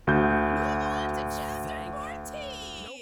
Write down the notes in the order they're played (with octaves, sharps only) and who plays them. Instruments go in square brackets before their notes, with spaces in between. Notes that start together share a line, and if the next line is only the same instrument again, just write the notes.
[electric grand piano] D2 F#4 G6